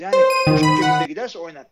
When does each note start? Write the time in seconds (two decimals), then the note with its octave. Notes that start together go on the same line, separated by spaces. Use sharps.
0.13 C5
0.30 D#7
0.47 D#3
0.63 B5
0.82 F#5